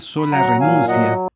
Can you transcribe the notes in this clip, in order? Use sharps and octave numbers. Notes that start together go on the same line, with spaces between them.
B5
F#3 F#5 A#5
A#2 F5 G#5
F#3 D#5 F#5